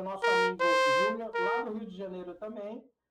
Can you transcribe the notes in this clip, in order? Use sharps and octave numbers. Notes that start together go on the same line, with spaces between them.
A#4
C5
A#4